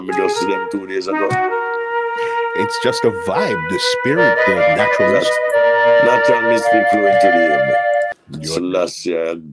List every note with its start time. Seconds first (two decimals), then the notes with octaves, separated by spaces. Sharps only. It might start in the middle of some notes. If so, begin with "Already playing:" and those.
0.07 G#4
0.35 A#4
1.09 D#4
1.29 F#4
1.50 A#4
3.34 B4
4.15 A#4 D5
4.36 B4 D#5
4.55 D5 F5
4.77 B4 D#5
4.89 D5
4.97 B4 D#5
5.24 B4 D#5
5.41 D#5
5.51 A#4 D5
6.60 D5 F5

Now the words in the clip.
me just to them two days ago. It's just a vibe, the spirit, the natural That's natural mystic flowing through the air, man. Celestia,